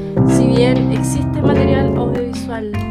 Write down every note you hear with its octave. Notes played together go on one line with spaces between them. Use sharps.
C2 C3 E3
D2 C#3 F#3 A3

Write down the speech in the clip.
si bien existe material audiovisual